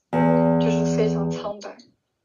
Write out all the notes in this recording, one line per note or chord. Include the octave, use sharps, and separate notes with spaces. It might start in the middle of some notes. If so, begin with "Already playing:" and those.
E2